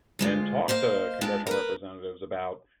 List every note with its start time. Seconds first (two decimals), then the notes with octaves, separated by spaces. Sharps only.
0.19 D2 G#3 F4
0.68 A#3 C5 D#5 F5
1.21 G#3 B3 D4 F4
1.47 A#4 B4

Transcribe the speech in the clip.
and talk to congressional representatives about